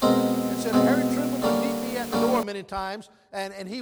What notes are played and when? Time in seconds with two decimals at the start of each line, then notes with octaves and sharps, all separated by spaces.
0.02 B2 G#3 C4 A#4 C5
0.73 B2 G#3 C4
1.42 D3 G3 A#3 C#4
2.13 D3 G3 A#3 C#4